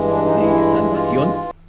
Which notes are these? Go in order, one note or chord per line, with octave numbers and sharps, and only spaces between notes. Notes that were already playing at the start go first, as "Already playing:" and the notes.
Already playing: G2 E3 G#3
D4
D#4
E4
F4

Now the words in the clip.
de salvación,